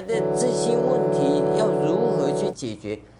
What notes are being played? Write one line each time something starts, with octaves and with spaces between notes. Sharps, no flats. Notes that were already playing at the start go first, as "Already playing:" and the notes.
D3 E3 F#3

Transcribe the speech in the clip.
那这些问题要如何去解决，